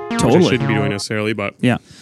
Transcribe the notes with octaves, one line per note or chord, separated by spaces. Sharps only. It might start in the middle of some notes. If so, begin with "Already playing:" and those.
Already playing: F4 G#4
A#3
C#3